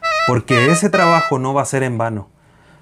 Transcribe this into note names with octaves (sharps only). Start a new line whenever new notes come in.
E5
D#5
E5
D#5
C#5
D#5
D#5
E5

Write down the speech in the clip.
Porque ese trabajo no va a ser en vano